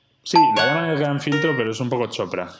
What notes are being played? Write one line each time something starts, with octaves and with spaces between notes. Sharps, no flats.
A5
C#5 F#5
A#4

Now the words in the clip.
Sí, la llaman el gran filtro, pero es un poco chopra.